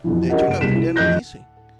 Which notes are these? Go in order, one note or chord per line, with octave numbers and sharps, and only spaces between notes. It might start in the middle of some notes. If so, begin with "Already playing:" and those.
F2 B2 E3
C#4 G4 A#4 D#5 F#5
F#1 D7
C2 B2 G3 G#4 B6 E7
E4
A1 F2 D#5 F#6 G6 A#6